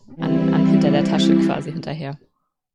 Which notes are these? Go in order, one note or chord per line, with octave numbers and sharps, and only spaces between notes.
E3 G3 C4 E4